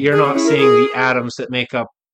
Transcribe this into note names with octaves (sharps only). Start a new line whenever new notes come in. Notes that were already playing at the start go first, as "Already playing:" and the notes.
G#4
C#4
E4
A#4
G#4